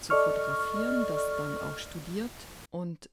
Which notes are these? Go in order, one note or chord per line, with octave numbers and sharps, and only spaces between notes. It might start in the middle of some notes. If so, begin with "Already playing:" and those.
A4 D5 D#5 C#6 F6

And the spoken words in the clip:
zu fotografieren, das dann auch studiert und